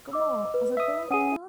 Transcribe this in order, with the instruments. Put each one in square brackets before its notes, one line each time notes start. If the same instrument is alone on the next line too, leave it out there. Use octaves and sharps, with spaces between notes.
[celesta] D#5 D6 E6
B4
[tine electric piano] E5 D#6
[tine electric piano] C#4 G#4 [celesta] F#5 D#6 D#7